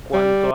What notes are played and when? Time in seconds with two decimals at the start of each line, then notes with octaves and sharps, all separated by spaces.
0.13 G3